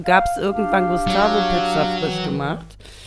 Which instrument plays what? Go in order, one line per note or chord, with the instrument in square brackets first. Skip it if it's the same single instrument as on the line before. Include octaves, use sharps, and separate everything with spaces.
[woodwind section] F5
D4 G4 F5
[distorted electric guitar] F#3
[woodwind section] D#3 E3